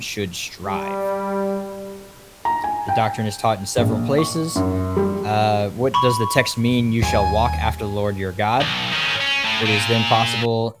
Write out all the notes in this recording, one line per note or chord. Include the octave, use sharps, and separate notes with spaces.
G3
A#5
G#5
G5
A#1
C#6
F#2
G3
B5 C#6
D#2 G3 G#5
B1
D#3 C#4
C#4
A2
A#2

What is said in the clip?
should strive. The doctrine is taught in several places. Uh, what does the text mean? You shall walk after the Lord your God. It is then possible,